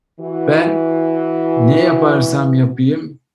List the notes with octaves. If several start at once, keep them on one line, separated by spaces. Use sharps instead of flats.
E3 F#4